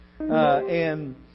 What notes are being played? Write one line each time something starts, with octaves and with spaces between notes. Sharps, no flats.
D#4
A#3
C5
G4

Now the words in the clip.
uh, and